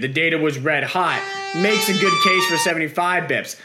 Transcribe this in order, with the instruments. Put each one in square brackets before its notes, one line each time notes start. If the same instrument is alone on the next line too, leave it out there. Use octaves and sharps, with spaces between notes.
[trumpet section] G4
A4
D6
A#5